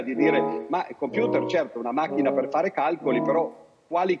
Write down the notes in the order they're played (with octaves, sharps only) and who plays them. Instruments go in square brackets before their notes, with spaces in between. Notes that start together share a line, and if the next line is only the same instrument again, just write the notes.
[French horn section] D#3 A#3 E4 G#4 C#5
B2 G#3 D#4 A#4 C#5
C#3 G3 C#4 G#4 C#5
D#3 A#3 C#4 E4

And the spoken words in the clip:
di dire ma il computer certo è una macchina per fare calcoli, però quali